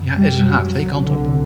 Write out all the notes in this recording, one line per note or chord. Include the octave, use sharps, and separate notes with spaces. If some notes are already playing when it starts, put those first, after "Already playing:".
Already playing: F#2
G3
F#3
C2 C3
D3